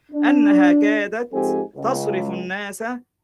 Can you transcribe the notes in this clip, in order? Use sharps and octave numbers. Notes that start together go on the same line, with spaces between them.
D4
G#2 F3 C4 G4 A4 G#5
C#2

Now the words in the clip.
أنها كادت تصرف الناس